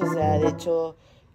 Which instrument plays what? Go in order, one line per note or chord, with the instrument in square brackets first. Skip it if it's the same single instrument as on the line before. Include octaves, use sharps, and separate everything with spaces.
[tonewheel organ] E3 D4 F4
G2
C#4 E4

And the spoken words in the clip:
O sea, de hecho,